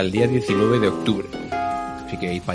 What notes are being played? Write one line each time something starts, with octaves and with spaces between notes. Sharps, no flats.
A1 G#4
A1 C4 G4 D#5
E2
E1 F#5
C2 G#4 F5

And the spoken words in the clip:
el día 19 de octubre. Así que id para